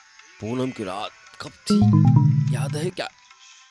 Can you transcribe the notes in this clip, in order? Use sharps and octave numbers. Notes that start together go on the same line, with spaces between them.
G#3
A2
D#3
B2
D3